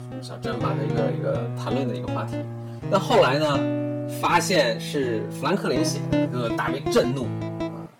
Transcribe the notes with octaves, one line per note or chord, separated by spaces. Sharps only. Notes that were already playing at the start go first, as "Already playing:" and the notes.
Already playing: B2
C4
A#3
B3
C3 D#3 C4
A#3
B3
B2 A#3
B3
A#2 C#4
D4
C3 D#3
B2 D4
A2 E3
A2 E3
C3 E3 D#4
D4
C3 D#3 E4
E4
F4
F4
A2 E3
E4
E4